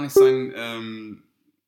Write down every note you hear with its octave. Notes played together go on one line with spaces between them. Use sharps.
G4